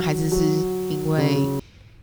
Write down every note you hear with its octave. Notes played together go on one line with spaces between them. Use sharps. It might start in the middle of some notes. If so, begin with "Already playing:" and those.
Already playing: D3 F#3
F#3
C#3
C#3